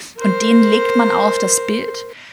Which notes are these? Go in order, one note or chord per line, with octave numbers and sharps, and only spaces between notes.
A#4 C5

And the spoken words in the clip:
und den legt man auf das Bild